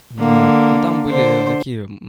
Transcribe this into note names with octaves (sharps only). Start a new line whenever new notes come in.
D3 A#3
D3 C5